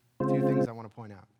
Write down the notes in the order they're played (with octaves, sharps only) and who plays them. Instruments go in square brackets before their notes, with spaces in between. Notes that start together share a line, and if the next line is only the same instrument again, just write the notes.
[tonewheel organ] C#3 G#3 C4 F4 C5